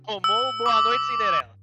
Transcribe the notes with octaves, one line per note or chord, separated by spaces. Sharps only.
E6
D6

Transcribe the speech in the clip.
Tomou Boa Noite Cinderela.